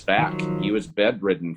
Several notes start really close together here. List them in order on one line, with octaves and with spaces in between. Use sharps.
D#3 F3 F#3